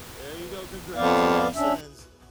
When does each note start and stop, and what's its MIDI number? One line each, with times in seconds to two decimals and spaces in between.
0.96 1.49 41
0.96 1.47 59
0.96 1.47 74
0.96 1.47 77
1.55 1.73 61
1.55 1.73 62
1.55 1.73 76